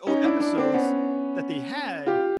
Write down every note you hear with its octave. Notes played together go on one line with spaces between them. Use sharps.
C#4 D#4
D4 E4
D4 E4
C4 D4
B3 C#4
F4 G4